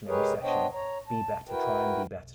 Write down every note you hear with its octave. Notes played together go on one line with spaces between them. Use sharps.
G#3 G4 G#4 A#4 B4 C#5
B3 D4 C5 C#5 D#5 G5
C#5 A#5
A5
E4 F#4 A#4 B4 G5